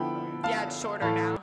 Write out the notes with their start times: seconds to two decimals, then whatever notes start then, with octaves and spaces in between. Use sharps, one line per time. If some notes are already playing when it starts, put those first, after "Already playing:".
Already playing: D3 F3 B3 E4 A4 G5 B5
0.44 F5 A5
1.01 A2 E3 A3 E4 A4 F5 A5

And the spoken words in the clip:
I mean. Yeah, it's shorter now.